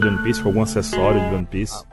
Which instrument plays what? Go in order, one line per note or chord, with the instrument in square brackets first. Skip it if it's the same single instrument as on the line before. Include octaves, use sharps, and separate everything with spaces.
[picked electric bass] A3 [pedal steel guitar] F#6
[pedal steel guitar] G#3 [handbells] F#4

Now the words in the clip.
de One Piece, com algum acessório de One Piece?